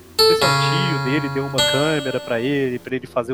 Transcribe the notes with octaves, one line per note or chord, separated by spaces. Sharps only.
A4
C#3
D4